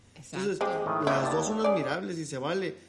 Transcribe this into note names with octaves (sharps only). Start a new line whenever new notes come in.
G#3 C4 G4
A2 D#3
B3 C4 D4 E4
D#2 D5 A5
C#4 G#4 D5